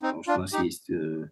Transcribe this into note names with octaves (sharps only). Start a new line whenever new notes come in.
C4 D#4
D4 F4
D#4 G4